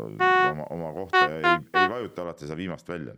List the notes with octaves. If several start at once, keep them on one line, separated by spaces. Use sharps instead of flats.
F#4
F#4
F4
F#4